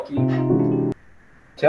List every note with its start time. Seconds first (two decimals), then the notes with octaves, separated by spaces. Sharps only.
0.17 C3 D#4 F4
0.38 D#4 F4
0.50 E3 G#3 C#4 F#4
0.59 D4 E4
0.72 G4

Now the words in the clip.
que, sei